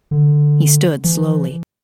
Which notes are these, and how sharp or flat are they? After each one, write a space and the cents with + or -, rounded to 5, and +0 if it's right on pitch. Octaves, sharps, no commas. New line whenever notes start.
D3 +5
E3 +35